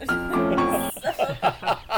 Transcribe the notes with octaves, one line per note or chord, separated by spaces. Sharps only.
F2 F6
F3 A3 C#4 D6
F2 C#6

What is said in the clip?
So-